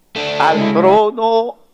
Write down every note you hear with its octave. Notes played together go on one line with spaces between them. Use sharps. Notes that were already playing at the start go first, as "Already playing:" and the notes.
A3 D4
C#3 G#3 E4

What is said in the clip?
al trono